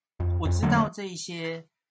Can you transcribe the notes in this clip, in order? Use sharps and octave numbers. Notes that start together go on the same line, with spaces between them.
F2
F2
D3 F#3 A3 A#3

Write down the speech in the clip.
我知道这一些